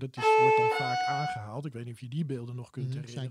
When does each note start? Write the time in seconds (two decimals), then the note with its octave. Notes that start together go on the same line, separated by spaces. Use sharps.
0.18 A4
0.73 F#5